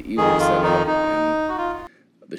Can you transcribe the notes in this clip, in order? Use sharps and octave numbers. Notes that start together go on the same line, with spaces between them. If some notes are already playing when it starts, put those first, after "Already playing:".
F2 D#3 G#4
F4
D#4
D#4
F#4
F4